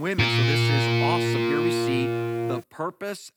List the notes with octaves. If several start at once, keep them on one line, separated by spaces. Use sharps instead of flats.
F4 A#4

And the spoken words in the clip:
women. So this is awesome. Here we see the purpose